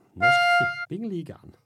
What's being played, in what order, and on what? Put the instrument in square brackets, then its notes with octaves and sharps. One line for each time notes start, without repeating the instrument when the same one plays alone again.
[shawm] F5